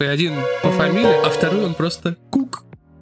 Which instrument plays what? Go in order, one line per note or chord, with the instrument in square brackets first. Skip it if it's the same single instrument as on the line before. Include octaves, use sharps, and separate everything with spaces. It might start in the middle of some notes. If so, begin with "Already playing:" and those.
[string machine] B4 C#5 F5
[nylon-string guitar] F#3
D3 A#4 G5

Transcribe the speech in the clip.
и один по фамилии, а второй он просто Кук.